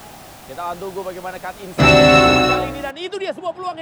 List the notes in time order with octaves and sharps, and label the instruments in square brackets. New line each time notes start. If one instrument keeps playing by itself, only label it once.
[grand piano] G#1 D2 [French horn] C3 [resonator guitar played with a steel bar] C4 D4 E4 [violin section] F#4 E6
[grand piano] B1